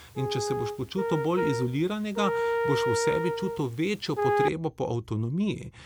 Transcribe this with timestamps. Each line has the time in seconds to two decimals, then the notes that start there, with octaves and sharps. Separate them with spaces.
0.17 G#4
0.97 A#4
1.37 A#4
2.17 A#4
4.17 G#4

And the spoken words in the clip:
In če se boš počutil bolj izoliranega, boš v sebi čutil večjo potrebo po avtonomiji.